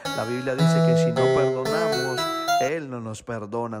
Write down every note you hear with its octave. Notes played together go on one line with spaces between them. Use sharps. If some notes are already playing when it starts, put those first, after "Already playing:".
C#4
E3
C3
A3
F#4
E4
F5